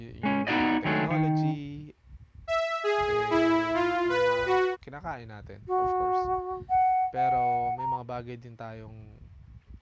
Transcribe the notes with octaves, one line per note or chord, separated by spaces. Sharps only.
G#3 C#4
B3 D#4 E4 F#4 D5 D#5
D#3 F#3 G#3 A3 D4
D#3
E5
G#4
E4
F4
B4
F#4
F#4
F#5
F#5
A#5